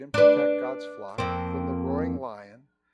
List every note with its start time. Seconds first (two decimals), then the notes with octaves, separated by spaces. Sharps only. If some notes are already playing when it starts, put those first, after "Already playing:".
0.14 D4 B4
1.18 F2 A#3 C4